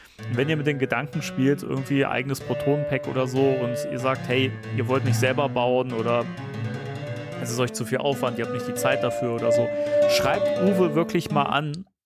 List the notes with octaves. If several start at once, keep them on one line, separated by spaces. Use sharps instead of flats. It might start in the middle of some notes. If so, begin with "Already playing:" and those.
A2
B2
F#3
F#3
D3
C#3
D3
C#3
F3
A2
A2
B2
A2
A2
B2
B2
F#3
F3
F#3
F3
C#3
A2
B2
C#3
C#3
D3
B2
D3
F3
A3
B3
C#4
B3
B3
D4
F4
D4
D4
D4
F#4
D4
C#4
B3
A3
G#3